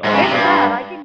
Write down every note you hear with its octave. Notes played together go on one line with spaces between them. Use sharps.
G#2
C#3
C3
G2